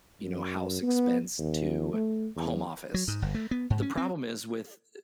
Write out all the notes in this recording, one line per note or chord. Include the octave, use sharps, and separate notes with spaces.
F#2
B3
D#2
A3
E2
F#3
G#2
G1
A3
B3
G#2
C#4
C4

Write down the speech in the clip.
you know house expense to home office. The problem is with